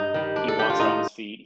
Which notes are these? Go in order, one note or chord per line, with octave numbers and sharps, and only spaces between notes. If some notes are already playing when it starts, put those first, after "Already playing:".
Already playing: G2 D#4
D#3 G3
G2 D4
A4
D#3 G3 G4
F4
A2 D#4